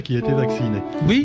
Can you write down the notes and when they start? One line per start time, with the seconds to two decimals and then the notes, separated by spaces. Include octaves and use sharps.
0.22 A3 F#4
0.36 F#4
0.49 E4
0.58 D4
0.62 E4
0.76 F#4
0.85 E4
0.94 D4